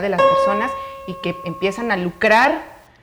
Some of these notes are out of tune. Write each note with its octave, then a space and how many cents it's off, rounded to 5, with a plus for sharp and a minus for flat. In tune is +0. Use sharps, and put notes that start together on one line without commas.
C#5 -35